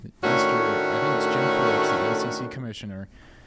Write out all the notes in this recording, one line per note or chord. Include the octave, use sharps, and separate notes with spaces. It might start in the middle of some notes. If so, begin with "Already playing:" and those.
A2 D#3 A3 C#4 D4 F#4